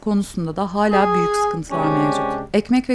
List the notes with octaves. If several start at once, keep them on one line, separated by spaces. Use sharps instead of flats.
G#4
C3 G#3 C#4 D4 G4